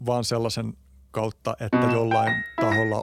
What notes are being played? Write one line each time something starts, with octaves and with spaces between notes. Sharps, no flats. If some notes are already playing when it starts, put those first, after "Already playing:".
B2
E7
G5
A#6
E4
A#6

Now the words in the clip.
vain sellaisen kautta, että jollain taholla